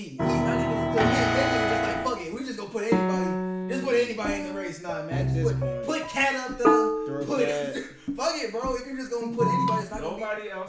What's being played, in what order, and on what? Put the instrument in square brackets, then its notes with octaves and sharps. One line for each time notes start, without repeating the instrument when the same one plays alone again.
[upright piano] E1 D#2 B2 [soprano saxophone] E4
[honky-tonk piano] A#1 F2 [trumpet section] G#4 B4 F#5
[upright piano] F5
[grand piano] F#3
D4
D5
C2
C#5
B5
B6
[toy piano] D#4 A4
[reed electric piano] A#3
[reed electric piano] C#3 F3 F#3 [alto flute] B5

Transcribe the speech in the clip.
He's not even. Cause me and KJ were just like, fuck it, we just gonna put anybody. Just put anybody in the race, nah, man. At just this put, point. put Cat up there. Throw Put, Cat. fuck it, bro. If you're just gonna put anybody, it's not gonna Nobody else.